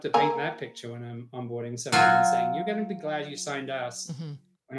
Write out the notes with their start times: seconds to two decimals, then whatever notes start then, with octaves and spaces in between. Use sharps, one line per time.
0.14 A#3 G#5 A#5
1.92 F#3 F4 F#4 C#5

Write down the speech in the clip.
to paint that picture when i'm onboarding somebody and saying you're going to be glad you signed us mm-hmm. when